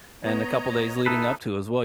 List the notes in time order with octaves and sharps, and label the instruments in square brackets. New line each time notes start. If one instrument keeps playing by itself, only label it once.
[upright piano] B3 [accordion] C#5 D#5 A#5
[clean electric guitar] D#4 A4 B4 [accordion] E4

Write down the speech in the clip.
And a couple days leading up to as well.